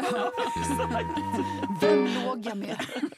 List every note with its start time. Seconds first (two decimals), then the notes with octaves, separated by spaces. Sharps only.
0.04 B4
0.33 A#5
0.56 E2
1.16 G2
1.82 F#3 G3 D4 G#4 D5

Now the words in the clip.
Ja, exakt. Vem låg jag med?